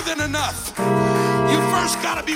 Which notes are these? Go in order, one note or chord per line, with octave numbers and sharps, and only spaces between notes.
C3 G3 A#3 E4 G#4 B5